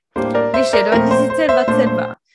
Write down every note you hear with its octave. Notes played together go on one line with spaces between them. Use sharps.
A2 G3 A#3 D4 C5
A#4 D5
C5 E5
A#4 D5
A#2 F3 A3 C4 A#4
C5
C5
C5 E5
A#2 A3 D4 C5
C5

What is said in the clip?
když je 2022,